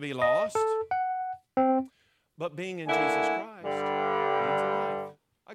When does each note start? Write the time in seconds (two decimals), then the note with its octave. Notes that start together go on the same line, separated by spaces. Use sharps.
0.22 D#5
0.55 A4
0.91 F#5
1.57 C4
2.86 D3 A3 A#3 E4 F#5 G#5
3.62 G2 D3 G3